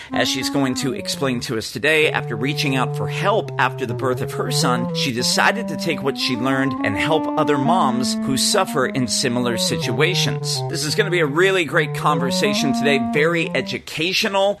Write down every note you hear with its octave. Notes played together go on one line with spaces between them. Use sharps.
C4
C#4
C#4
C#4
C4
B3
G#3
F#3
F3
D3
C#3
D3
C#3
C3
B2
A#2
B2
C#3
C#3
D3
E3
F3
E3
F3
G3
G3
B3
C4
D4
C#4
C4
C#4
D4
A#3
A3
A#3
A#3
G#3
G3
F#3
E3
C3
D3
D#3
D3
D3
C3
C#3
D#3
D#3
D#3
D3
D#3
E3
F3
F#3
G#3
A#3
E3
E3
F3
G3